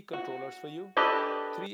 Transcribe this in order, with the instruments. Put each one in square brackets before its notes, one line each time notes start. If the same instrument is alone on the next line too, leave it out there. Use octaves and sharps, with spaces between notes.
[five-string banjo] F#4
D4 G4 A4 B4 D#5